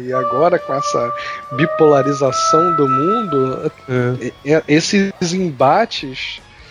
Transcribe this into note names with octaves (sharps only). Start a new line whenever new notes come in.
D5
D5
D#5
E5